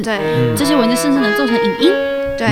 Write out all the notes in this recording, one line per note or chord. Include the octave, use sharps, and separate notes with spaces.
D#3
E3
G#4
A#4
C#4